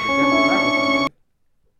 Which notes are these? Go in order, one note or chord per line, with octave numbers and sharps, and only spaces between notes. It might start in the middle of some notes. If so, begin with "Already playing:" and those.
Already playing: C#6
C#4
D4
E4
D4
C#4